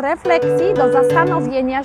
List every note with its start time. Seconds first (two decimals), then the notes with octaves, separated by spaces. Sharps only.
0.25 B3
0.42 D3
0.59 D3
0.76 B3
0.92 B3
1.10 D3
1.27 D3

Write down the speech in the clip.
refleksji, do zastanowienia